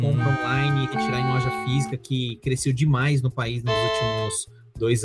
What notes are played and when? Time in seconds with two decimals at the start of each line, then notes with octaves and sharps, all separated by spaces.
0.15 D#4 G5
0.94 A3 F#4 G5 C#7
3.67 A4 E5 C6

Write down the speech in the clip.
compra online e retirar em loja física que cresceu demais no país nos últimos dois